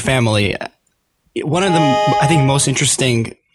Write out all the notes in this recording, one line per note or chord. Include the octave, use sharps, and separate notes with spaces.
G#4 D#5